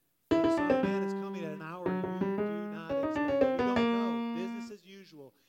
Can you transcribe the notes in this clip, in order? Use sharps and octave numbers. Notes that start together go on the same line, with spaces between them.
E4
E4
D4
C4
G3
F#3
F#3
G3
G#3
C#4
D#4
D4
C#4
C4
B3
A#3